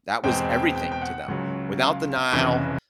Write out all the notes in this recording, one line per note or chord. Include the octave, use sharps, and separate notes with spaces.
E2 B2 G#3 C4 G5
G5
G5
G5
F#5
C#2 C#3 F#3
F5
F1 F2 C#3 E3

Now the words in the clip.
That was everything to them. Without the Nile,